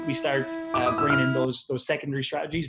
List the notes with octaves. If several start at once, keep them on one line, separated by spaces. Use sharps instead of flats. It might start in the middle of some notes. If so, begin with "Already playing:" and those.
Already playing: E4
E4
D6
D#6
E6
F6